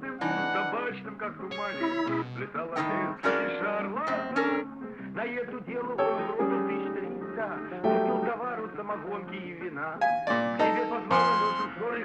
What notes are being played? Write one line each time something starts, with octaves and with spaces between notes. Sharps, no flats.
E3 D4 D#4 F#5
C#5
E4
B2
A2 D#3 F3 C#4 D#4 G5
F2 C#4 D4 F#4 A#4 D5
F#2 C4
C#4 D4 A4 A#4
G4 A4 C#5 G5 E6
G3 C#4 G#4
F#3 G3 A3 A4 E5 G5
F5 G#5
A#2 D5
D#4 A4 A#5
F2 C5 G#5 C6 D#6